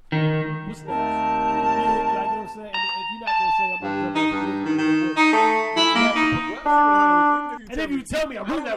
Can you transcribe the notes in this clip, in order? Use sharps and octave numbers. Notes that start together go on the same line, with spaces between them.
D#3
D#2 A3 C4 A#4 A5
A#5
A5
G2
D#4
G2
D#3
D#3
D#4
A3
E4
A#3
D#4
D4